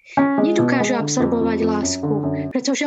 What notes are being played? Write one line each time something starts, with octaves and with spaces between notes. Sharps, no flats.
C#4
G#3
B2
G#3
D3
F2
F2
F2
F#2
D3
F#2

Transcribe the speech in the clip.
nedokážu absorbovať lásku, pretože